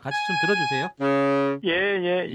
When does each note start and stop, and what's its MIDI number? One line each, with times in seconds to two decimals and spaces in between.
0.11 0.84 80
1.00 1.52 49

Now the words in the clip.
같이 좀 들어주세요. 예, 예, 예.